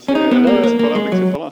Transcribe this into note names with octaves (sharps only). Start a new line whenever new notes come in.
C#4
D#4
B3
A#3
A#3
A#3
G#3
F#3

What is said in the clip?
Você, é não, essa palavra que você fala?